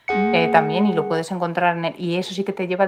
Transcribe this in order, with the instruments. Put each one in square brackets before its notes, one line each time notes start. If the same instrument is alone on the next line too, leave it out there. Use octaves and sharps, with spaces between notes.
[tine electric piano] G#4 F#5 C#7